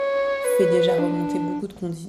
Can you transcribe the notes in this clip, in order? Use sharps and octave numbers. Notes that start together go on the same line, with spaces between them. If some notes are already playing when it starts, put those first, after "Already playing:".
Already playing: C#5
B4
D4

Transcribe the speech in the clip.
fait déjà remonter beaucoup de,